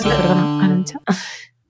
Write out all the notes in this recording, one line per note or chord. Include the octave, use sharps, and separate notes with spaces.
D3 G5 D6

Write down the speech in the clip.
Sí, perdona, Arancha.